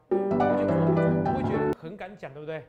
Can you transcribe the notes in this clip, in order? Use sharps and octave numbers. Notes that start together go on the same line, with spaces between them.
G3
G1 E5
D5 F#5
G2
E3 C5 E5
G3 E5
B4 D5
G1
D2 E5 G5
D2
F#4 A4